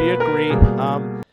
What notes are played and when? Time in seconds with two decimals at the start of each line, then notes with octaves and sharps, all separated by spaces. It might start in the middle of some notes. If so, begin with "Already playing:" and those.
Already playing: B2 A#3 B4
0.20 A#4
0.50 B2 G3 A#3 G#4